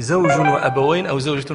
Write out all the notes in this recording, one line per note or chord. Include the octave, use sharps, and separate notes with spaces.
C#5
F5
B4
B5
G5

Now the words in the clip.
زوج وأبوين أو زوجة